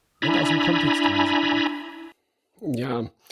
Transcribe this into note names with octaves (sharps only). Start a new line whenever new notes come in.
D4 E4 G#5 A#5 B5